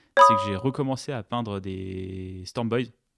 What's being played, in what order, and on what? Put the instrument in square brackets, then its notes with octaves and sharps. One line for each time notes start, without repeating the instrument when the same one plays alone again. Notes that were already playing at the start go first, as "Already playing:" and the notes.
[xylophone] C#5 B5 D#6